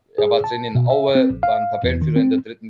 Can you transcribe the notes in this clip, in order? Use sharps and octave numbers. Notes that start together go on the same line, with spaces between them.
G#4
A5
B2
E5
C4
A#1
F5
E2
D#3
C4